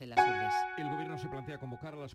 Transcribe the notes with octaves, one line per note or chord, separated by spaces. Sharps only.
F#4 F#5 G#5